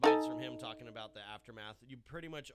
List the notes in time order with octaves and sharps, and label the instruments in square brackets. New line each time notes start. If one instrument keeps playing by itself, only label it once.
[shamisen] D#4 A4 G#5